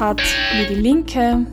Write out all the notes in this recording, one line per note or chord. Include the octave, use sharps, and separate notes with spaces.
C#5 G5